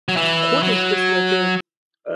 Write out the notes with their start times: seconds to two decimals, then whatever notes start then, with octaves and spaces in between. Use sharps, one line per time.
0.09 F#3
0.17 E3
0.63 F#3